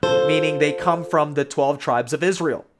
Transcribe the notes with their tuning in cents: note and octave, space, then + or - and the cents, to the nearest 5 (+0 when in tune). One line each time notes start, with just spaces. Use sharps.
F4 +15 A4 +0 C5 +0